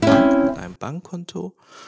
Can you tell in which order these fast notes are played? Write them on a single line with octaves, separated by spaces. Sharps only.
E4 C#4 C4